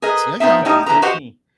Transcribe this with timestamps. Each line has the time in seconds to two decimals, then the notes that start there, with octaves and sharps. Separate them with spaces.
0.02 G#4 A#4 B4 D#5
0.40 B3 C4 D#4 E5
0.65 A2 G3 D#4 D#5
0.86 D3 E3 B4 A#5
1.02 F#4 G4 B4 C5 D#5 F#5